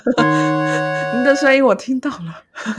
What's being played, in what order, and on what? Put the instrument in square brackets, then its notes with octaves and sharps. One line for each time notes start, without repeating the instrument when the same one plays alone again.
[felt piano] D#3 [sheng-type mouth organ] C#5 F#5 [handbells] C6 G#6